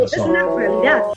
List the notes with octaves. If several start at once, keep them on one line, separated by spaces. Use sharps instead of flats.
F#3
E3
F#3
G#3